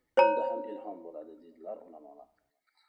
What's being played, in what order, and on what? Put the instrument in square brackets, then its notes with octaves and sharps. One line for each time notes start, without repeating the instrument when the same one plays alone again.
[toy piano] C5 C#5 A#5